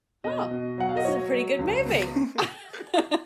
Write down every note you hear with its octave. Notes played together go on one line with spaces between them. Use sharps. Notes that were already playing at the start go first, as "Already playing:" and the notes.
B2 D#5
B2
F#3 F#5
F5
D#5
F#3 C#5
F#3
C#2
B3